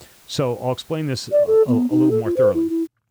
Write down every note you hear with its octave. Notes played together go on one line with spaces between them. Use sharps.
D5
A4
B3
D#4
A4
F4
C5
E4
E4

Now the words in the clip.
So I'll explain this a, a little more thoroughly.